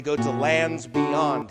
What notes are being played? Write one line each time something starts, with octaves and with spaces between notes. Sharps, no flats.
A#2 B3 F#4
D3 C4 F#4